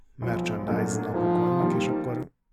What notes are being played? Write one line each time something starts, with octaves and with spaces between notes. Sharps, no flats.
B1 F3
A#2 F#3 A3 D4
G#2 F3
D#3 G3 A#3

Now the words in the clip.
merchandise napok vannak, és akkor